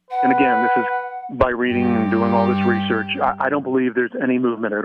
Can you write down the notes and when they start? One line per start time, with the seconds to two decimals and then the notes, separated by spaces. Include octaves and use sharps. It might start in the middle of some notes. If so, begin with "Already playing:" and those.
0.10 B4 F#5
1.68 G2 G4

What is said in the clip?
and again, this is by reading and doing all this research, I, I don't believe there's any movement at